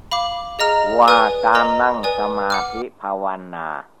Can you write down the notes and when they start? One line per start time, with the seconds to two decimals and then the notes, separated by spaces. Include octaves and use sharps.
0.11 F5 B5 D6
0.59 G#4 D#5 A#5 F6
1.07 B4 D5 G#5 D#6 F#6
1.55 A#4 D#5 A#5 D6
2.03 B4 D5 G#5 D#6
2.50 F#5 D6 F6